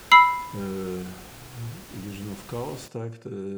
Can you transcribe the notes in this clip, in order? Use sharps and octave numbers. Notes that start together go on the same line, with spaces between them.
B5 E6 C7